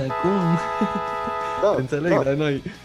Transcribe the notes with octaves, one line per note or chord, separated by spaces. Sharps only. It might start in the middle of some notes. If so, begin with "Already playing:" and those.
G#4 B4 E5 A5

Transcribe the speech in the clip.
cum? Da, Înțeleg, da. dar noi,